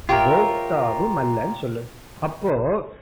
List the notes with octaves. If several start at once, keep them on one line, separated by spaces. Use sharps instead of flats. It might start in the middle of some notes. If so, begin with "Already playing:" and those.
F4 G4 A#4 C#5 E5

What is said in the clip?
போக்தாவும் அல்லன்னு சொல்லுது. அப்போ